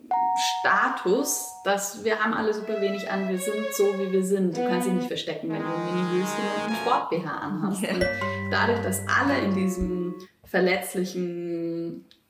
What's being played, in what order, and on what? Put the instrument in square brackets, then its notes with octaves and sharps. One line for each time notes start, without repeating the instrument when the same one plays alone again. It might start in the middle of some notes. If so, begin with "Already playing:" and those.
[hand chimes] F#5 A#5
[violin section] E5
C#5
B3
[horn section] D#3 G#3
F#2 B2 F3 A3 A#4 G#5
[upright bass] G2 [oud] A#3 D4 [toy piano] C#5 [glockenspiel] B6
[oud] G3 [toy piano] C6
[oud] F#3 F4 G#4
[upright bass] D#4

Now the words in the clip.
Status, dass wir haben alle super wenig an, wir sind so, wie wir sind. Du kannst dich nicht verstecken, wenn du ein Mini-Höschen und ein Sport-BH anhast. Ja. Und dadurch, dass alle in diesem verletzlichen